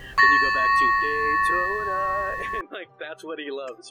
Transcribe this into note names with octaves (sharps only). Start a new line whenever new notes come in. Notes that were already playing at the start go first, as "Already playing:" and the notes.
C#6 A6 A#6